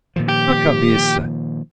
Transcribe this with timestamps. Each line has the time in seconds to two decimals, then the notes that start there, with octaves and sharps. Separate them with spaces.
0.16 A#2 D#3 F3
0.29 G4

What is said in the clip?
A cabeça.